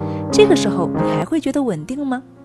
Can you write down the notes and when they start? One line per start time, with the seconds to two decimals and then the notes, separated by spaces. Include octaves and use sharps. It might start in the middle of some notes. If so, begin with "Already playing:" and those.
Already playing: G2 D#3 G3
0.30 C#3 G#3 C#4
0.94 D#3 G#3 D#4 G#4 C5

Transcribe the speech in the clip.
这个时候，你还会觉得稳定吗？